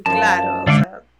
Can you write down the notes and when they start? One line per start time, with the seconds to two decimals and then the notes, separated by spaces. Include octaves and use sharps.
0.06 F#2 F3 A5
0.67 D3 G#3 D5 F5 D6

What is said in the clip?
claro, o sea,